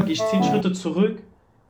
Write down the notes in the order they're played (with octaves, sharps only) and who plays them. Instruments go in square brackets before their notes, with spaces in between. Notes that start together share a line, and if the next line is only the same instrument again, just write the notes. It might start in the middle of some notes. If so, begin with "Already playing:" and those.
Already playing: [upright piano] A2
[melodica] A3
[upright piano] D3 A3 C#4 E4 [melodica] B3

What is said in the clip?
gehe ich zehn Schritte zurück,